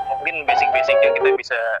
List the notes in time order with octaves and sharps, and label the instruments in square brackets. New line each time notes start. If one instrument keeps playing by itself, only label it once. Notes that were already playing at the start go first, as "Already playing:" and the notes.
Already playing: [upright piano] G5
F#5
G5
E5
C#5
A#4
G4